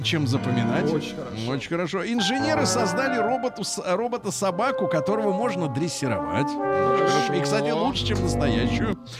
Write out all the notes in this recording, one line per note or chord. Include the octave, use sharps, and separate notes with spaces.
A2
D3 G3 A#3 D#4 F4 B4
G5
A2
F#3
D4
F5
C5
C#4
D4
G4 C#5
G1 A#2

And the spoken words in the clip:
чем запоминать. Очень хорошо. Очень хорошо. Инженеры создали роботу, робота-собаку, которого можно дрессировать. Очень хорошо. И, кстати, лучше, чем настоящую.